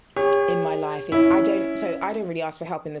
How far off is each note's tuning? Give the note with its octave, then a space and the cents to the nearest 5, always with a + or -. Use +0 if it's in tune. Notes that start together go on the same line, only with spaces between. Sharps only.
G4 +45 C#5 -5
C#4 +0 E4 -5